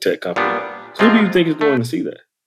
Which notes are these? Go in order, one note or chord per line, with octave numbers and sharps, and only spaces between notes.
A#2 G3 B3 D4
C3 F3 G#3 C4 F4
A3